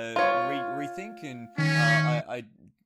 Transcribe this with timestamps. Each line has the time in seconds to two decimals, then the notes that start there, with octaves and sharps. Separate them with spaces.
0.16 F4 C#5
1.58 D#3 C#4